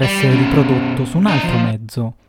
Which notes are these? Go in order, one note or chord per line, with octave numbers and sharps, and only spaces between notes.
G3 D5
B2 C#4
D4 D#5
F3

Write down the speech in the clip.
essere riprodotto su un altro mezzo,